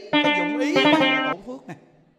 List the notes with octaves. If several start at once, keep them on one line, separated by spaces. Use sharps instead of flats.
D4
D4
C4
D4
D#4
C4